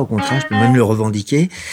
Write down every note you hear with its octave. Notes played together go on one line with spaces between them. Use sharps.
C#4
D#4
C4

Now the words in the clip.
Au contraire, je peux même le revendiquer.